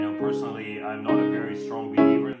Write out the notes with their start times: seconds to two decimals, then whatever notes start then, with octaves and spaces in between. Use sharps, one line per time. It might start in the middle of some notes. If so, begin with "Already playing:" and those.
Already playing: D#4
0.20 C#3 G#3
1.08 C#3 G#3 D#4
1.97 C#3 G#3 C#4 E4